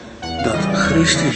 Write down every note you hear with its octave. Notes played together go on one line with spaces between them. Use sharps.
E2 F#5
F5
C#3 E3 G3 D#5
D5
E2 C#5
C#3 E3 D5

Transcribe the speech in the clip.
dat Christus